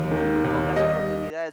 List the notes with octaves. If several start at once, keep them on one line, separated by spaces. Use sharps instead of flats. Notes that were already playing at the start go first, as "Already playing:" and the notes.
Already playing: D#2 D#3
D#3
D#2
G3 D#5